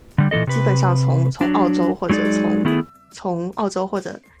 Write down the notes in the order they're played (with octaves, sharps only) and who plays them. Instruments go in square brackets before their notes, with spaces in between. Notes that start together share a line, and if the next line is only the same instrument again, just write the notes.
[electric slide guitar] D3 G3
A#2 E3 G#3 A4 D#5
C3 B4
F#3 D4
F#3 G#3 D#4 G#4 D5
D#3 A3 B3 E4 G#4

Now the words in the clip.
基本上从从澳洲或者从从澳洲或者